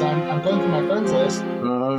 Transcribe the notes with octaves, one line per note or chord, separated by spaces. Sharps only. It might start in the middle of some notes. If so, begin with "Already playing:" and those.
Already playing: F3 C4 F4
F3 G#3 C#4
F3 G#3 C4 G4